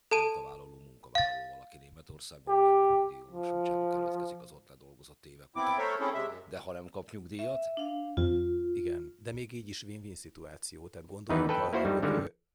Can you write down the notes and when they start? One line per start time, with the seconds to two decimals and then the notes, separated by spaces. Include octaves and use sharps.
0.11 A4 A5 D#7
1.15 F5 A6
2.49 G4
3.31 F3
5.56 B3 C4 E4 D6
5.78 A3 A4 A#4 C5 C#5 E5
6.00 A3 C4 C#4 E4 G#4 A4
6.14 C3 G#3 E5
6.26 F#2
7.39 E5
7.77 D4 F5
8.17 F2 F4
11.29 E2 D#3 E3 D#4 B4
11.49 A4 B4 G5
11.73 A#3 E4 F#4 C5
11.85 G2 G3 D#4
12.02 G2 D3 D#3 G3 G#3